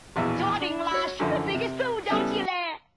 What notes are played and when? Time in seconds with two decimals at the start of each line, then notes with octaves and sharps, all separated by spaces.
0.16 A#1 E2 B2 E3 E5
0.60 D4
0.91 F#4 C#5
1.19 F#2 D3 E3 F3
1.54 C3
2.11 C#3 G3 B3 C#4 E4 A4